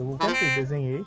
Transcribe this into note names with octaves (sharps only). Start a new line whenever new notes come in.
E3
F3
C4